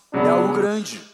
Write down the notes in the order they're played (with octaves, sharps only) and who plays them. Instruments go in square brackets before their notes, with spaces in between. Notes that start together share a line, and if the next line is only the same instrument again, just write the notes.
[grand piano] C#3 F#3 B3 [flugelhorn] D4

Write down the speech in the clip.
é algo grande.